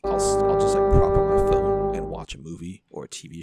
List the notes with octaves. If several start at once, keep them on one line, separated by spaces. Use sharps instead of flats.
G#1 G3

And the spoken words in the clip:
I'll I'll just like prop up my phone and watch a movie or a TV